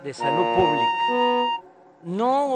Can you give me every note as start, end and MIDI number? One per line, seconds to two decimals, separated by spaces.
0.20 0.85 46
0.20 1.54 82
1.09 1.43 59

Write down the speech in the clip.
de salud pública, no